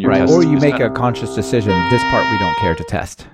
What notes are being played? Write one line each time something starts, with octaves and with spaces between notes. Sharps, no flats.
C2
A#4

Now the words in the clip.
your right, test or you make better. a conscious decision. This part we don't care to test.